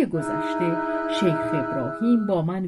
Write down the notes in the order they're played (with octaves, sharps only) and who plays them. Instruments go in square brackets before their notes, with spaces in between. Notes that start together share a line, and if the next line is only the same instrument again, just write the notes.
[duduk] D#4 [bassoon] E4 [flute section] G#4 E6 F#6